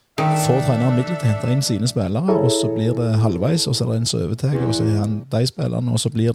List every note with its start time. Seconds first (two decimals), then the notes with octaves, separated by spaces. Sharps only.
0.18 D#3 A3 D4 E5
2.28 E4 G#4 A4 C#5 E5 A#5
4.53 E2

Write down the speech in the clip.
får treneren midler til å hente inn sine spillere, og så blir det halvveis, og så er det en som overtar, og så er han de spillerne, og så blir